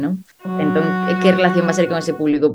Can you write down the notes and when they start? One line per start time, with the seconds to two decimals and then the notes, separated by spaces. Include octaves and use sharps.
0.45 F#3 F#4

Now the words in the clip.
non? Entón, que relación va a ser con ese público?